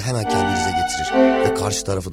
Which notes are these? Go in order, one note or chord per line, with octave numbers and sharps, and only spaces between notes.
A#3 D4 G4 F#5
A3 C4 G4